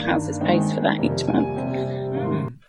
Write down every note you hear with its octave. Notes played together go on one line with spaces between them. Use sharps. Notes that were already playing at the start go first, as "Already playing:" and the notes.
Already playing: G2 D#3 A#3 D4 F5
D#3 G#3 C4 D#4 G5
F2 C3 G3 A#3
G#5
C3 G3 C4 G5
G#2 D#3 A#3 F5
C6